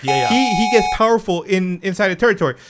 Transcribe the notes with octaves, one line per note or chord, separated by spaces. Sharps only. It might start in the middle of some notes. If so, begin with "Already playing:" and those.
F#5 G#5